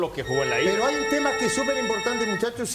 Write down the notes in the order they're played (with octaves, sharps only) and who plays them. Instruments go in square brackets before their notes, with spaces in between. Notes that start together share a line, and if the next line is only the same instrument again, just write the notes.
[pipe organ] A4 A#6